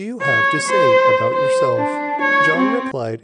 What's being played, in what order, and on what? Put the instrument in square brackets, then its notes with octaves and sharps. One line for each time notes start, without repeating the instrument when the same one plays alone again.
[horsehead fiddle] C#5
C5
C5
D4
C#5
C4